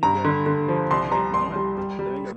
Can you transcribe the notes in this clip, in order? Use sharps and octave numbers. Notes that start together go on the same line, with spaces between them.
G2 A#5
D3
D3
F3
C2 C6
G3 A#5
C2 C6
G3
G3
G3